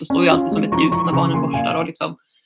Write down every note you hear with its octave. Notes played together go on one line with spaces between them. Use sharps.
C#4
F4
G#3
F3 A#5 C#6
F3 A#5 C#6
C#3 A#5 C#6
A#3 G#5 C6
A#2 F5 G#5